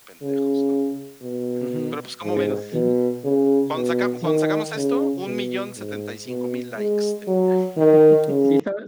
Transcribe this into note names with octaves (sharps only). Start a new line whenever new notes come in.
C#3
B2
G#2
B2
C#3
B2
D#3
C#3
B2
G#2
B2
G#3
F#3
D#3
C#3